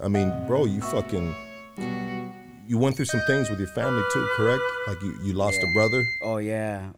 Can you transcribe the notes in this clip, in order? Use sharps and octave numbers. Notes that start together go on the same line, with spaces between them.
A2 C3 D#5 F#5
A3 B3 F#4 E5 C#6 E6
C#5
B2 F#3 G3 F#4
C#7
D#5 G6
B4 D6 F6
C7